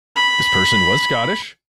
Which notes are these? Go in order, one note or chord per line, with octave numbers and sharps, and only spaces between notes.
B5